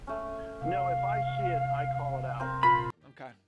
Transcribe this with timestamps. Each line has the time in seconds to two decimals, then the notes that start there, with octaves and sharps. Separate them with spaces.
0.07 A3 C#4
0.61 C3 F5
2.40 C4 A#4
2.63 A#2 F4 A#4 B5 C6